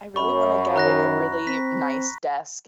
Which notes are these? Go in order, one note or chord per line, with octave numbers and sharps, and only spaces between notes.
F#2 B5 C#6
D#3 A#5 F#6 A#6
C4 B6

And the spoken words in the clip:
I really want to get like a really nice desk